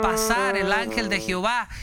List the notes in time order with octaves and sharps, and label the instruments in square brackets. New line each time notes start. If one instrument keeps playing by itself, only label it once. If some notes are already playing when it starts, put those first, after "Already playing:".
Already playing: [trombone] A3
G3
A2